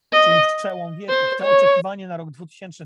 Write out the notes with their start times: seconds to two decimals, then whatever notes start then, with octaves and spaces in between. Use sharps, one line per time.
0.12 D#5
1.09 C5
1.42 C#5